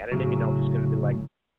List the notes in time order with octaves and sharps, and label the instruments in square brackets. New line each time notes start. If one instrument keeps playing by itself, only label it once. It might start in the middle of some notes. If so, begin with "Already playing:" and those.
[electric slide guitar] A2 C#3 F#3